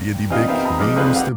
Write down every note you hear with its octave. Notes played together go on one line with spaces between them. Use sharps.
E3 G3 C4 D#4 F4
B3 C4 D#4 A#4 E5 F5
A#5 B5 D#6
F3 G#3 D#4 D6
F2 G3 C4 F4 G#4 B4
F5 F#5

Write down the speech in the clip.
ihr die bequemste